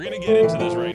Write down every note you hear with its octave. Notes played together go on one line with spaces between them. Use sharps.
C5
A3
E3
F3